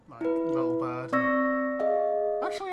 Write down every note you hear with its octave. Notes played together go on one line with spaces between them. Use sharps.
E4 B4
C4 D5 C#6 E6 A#6
G#4 D#5 F5